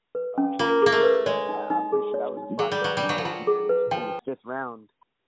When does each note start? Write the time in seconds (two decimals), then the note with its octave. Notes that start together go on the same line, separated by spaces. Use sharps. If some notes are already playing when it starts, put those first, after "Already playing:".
0.15 B4
0.38 C#4
0.59 A#3 F4
0.82 A#3 G#4
0.92 A3
1.03 B4
1.26 G#3 C#5
1.49 D#4
1.70 D#4
1.92 G#4
2.14 C#5
2.37 D#4
2.59 F#3 G#4
2.72 G3
2.82 F#3 B4
2.97 G3
3.03 D4
3.09 F#3
3.18 F3
3.25 F#3 F4
3.47 G#4
3.69 B4
3.91 F3 G5